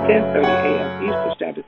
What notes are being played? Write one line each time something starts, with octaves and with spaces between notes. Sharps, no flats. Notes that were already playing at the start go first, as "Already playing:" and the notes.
Already playing: F#2 C#3 F#3 A3 C#4 B4 E5
C#5 F#5
B4 E5